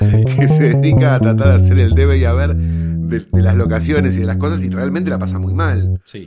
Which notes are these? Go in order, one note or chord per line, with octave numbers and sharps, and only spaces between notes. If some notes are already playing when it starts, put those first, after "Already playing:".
G#2
A2
C3
C#3
D#3
C#3
A2
C3
A2
F#2
E2
F#2
E2
F#2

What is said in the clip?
sí, sí. que se dedica a tratar de hacer el debe y haber de, de las locaciones y de las cosas y realmente la pasa muy mal. Sí.